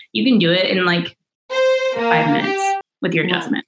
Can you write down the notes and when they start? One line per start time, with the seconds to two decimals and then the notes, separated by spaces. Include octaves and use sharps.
1.52 C5
1.97 A#3
2.41 G4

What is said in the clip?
You can do it in like five minutes with your adjustment.